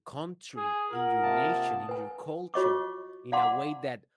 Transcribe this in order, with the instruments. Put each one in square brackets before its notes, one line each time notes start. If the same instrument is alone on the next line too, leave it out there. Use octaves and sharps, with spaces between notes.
[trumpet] G#4
[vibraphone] F4 F#5 D#6 [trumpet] A#4
[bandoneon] C3 A#3 A5
[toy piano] B4 G#5
F4 F#4 C#5 D#5 C#6 D6
D5 F5 F#5 A5 C6 D6